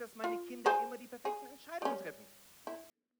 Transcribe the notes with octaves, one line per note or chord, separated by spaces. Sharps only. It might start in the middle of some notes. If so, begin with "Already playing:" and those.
F4
G#4 C5 G#5
G#4
G3 C#4
E4